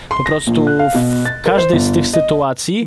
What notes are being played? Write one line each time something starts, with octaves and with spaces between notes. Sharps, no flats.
C6
A#6
A#1
F#6
F5
B2
A6
A#4
C5
G1
D#5